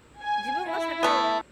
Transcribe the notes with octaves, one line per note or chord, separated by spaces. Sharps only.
G#5
E4
A3 B3